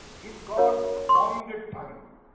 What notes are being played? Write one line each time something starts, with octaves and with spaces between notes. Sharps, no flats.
D4 F#4 A#4 C#5
C6
C#6